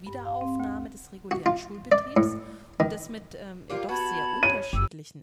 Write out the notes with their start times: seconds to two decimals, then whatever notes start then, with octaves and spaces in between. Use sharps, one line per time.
0.07 G2
0.25 F5
0.41 C4
0.60 D2
1.31 F#4
1.46 F4
1.92 D5
2.17 A2
2.80 D#3
3.70 G3 A#3 F4 F5
3.89 B3 F#4 A5 B5 G#6
4.43 C#4 D#7
4.73 F#1 G4 E6